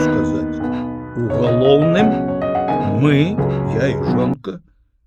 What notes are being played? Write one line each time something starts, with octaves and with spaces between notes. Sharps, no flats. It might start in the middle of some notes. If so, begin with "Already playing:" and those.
Already playing: D#2 D#3 B3 D#4 B4
B1 B2 B3
C#2 B2 B3 D#4 C#5
D#5
D#5
D#5
C#2 B2 F#3 C#4 F#5
C#5
D#5
F#5
F#1 F#2 D#3 B3 D#4 G#5
C#2 C#3 F#3 C#4
B1 B2 F#3 B3